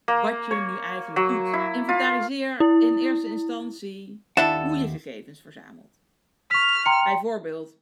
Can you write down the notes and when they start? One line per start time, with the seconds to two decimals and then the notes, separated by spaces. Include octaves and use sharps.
0.08 A#3
0.51 C#5
1.16 F#3
1.53 E4
1.89 F4
2.60 E4
4.37 D#2 D4 E4 A4 E5 F#5 E7
6.51 C#6 F6 B6
6.86 G5 A#5 C6 C#7